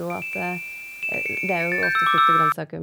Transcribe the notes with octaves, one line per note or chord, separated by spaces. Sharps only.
D7
E7
D7
D7
E7
D7
C#7
D7
D7
C#7
A6
G6
E6
D6
E6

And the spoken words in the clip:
jo at eh, det er jo ofte frukt og grønnsaker